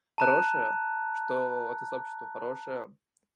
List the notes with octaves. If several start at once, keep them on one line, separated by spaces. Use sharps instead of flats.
A5 A#5 F#6